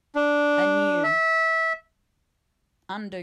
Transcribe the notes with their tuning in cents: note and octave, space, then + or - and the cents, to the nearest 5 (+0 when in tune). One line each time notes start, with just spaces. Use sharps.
D4 -5
E5 -20